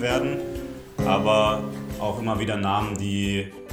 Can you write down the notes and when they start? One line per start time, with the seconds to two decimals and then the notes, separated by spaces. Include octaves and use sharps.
0.09 C#4 F4
0.99 G#2 C#3